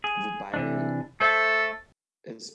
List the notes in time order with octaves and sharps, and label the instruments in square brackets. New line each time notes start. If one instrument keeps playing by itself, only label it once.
[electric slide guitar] G#4
C3 E3 D4
[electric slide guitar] A3 C5 E5 [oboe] A4